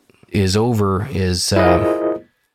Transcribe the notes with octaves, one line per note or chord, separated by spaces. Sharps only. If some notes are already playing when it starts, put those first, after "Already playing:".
E4 F4 G#4 A#4 C5 D#5